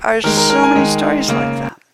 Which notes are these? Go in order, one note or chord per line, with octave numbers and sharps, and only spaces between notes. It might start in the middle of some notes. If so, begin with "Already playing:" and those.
D#3 G#3 A#4
A#4
A#4
G#5
D#3 G#3
C#3 A#3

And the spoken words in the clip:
are so many stories like that.